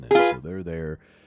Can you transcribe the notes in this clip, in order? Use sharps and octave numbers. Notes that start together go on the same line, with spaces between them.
F4 G#4 B4